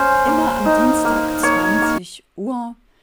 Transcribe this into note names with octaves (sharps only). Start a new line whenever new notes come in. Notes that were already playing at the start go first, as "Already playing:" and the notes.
Already playing: C#4 C5
A#3
D#4
A#3
A#3 C#5
A#3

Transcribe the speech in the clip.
immer am Dienstag 20 Uhr.